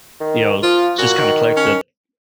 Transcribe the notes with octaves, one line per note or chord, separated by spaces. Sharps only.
D#3
F3 F4
A#2 F#4
D#3
C#4